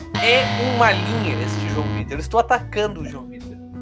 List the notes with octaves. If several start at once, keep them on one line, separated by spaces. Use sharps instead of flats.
G#2 F5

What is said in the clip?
É uma linha esse João Vitor. Eu estou atacando o João Vitor.